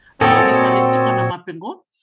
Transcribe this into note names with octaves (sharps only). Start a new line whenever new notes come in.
A#2 C4 F#4 A4 C#5 D#5 G5 G#5